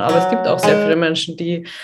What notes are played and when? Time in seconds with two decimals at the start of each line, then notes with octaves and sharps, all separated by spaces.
0.09 F#3
0.63 G#3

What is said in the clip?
Aber es gibt auch sehr viele Menschen, die